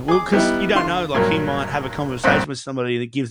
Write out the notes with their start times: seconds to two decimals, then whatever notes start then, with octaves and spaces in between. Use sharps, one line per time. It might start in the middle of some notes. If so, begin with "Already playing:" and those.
0.08 G#4 D6
0.32 G3 B3 D#4 E4
0.75 D3 F4 C6
1.15 G2 A#2 F#3 A#4
2.24 A#1 G2 C4 F#5